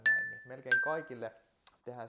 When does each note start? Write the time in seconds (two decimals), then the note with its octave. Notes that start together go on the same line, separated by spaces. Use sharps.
0.06 A6
0.72 G6